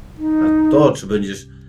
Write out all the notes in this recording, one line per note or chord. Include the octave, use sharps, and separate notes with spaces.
D#4